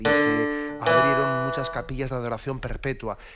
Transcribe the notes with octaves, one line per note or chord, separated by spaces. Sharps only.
D3
E3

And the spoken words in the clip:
Y se abrieron muchas capillas de adoración perpetua